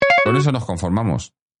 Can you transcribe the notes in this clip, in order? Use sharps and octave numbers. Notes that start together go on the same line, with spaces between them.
C#5
F5
C#5
F#4